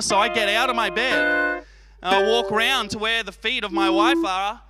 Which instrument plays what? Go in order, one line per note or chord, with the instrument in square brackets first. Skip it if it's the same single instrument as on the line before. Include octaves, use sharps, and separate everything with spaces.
[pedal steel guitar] F4 D#5 F5
[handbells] D4 B4 D#5 [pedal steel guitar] F4 C5 [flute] F#6
[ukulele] G4 D5
[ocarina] E4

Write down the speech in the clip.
So I get out of my bed. And I walk around to where the feet of my wife are.